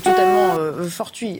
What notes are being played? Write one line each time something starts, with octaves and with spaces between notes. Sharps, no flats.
F#4